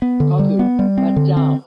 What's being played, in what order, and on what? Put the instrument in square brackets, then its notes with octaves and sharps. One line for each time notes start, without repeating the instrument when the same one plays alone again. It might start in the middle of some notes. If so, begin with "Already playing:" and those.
[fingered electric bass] B3
D3
G3
B3
G3
C4
D3
C4